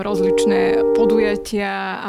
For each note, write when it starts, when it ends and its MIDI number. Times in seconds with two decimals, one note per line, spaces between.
0.11 1.44 62
0.11 1.44 67
0.11 1.44 70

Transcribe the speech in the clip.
rozličné podujatia